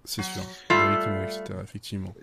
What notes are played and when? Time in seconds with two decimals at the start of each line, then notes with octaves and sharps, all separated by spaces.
0.19 F#3
0.70 G3 A3 F4 E5